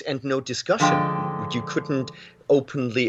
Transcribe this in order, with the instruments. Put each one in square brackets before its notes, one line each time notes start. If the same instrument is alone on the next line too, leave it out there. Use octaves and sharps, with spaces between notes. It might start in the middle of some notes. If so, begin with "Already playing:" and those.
[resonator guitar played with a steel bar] D3 F3 G#3 D#5 G5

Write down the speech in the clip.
and no discussion. You couldn't openly